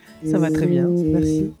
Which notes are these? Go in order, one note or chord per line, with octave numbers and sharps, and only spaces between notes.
D#3
F3
D#3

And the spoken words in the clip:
Ça va très bien, merci.